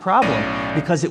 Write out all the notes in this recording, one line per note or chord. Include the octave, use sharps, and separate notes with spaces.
B1 A2 C#4 D5 A#6 D#7